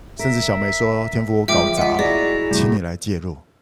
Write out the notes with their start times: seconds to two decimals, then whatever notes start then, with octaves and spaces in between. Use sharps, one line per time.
0.19 A#4 E5
1.48 F3 G3 G#3 F4 E5 G5 D6
1.78 F4 D#5 F#5 B6
1.99 E4 F#4 G#4 D5 A#5
2.51 C3 G3 A3